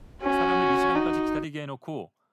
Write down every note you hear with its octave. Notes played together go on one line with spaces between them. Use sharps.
C#4 F#4
D#4